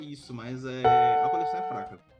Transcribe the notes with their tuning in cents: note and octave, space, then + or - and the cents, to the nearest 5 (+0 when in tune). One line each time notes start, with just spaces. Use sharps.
A4 +25 F#5 +0